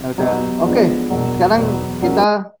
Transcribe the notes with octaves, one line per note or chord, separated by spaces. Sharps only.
F#3 B3 D#4 G4
F3 G#3 B3 D4
E2 B2 F#3 A#3
E2 B2 F#3 B3
F#3 A#3 C#4 F#4